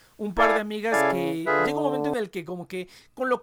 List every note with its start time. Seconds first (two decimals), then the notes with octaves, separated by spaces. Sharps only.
0.37 E4 A4 D5 F5 G#5
0.92 C#3 E4 A4 D5 F5 G#5
1.46 D3 F4 G#4 B4 E5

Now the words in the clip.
un par de amigas que llega un momento en el que como que con lo